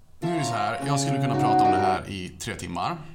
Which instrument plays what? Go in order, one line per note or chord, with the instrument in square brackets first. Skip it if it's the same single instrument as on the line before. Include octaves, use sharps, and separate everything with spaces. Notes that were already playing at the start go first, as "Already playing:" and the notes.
[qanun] F4 A4 E5
C#5 A#5
C#3 C#4
B2 D#4 F#4
G3 D4 F#4 A#4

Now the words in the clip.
Nu är det så här, jag skulle kunna prata om det här i tre timmar